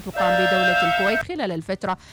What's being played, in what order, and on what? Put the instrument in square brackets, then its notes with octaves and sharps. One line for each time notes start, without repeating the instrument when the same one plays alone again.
[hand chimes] D5 A#5 A6 [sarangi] E5 [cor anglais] F5 [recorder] G6
[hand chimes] E6 C#7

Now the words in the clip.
تقام بدولة الكويت خلال الفترة